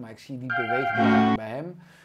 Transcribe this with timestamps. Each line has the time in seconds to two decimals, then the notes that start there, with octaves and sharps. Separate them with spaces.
0.50 F5 G5
0.94 A2 C#4 F#4